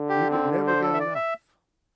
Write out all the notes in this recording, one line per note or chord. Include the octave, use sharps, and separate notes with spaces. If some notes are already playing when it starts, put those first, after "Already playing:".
Already playing: D3
G4
C4
C5
A4
E5
D5
E5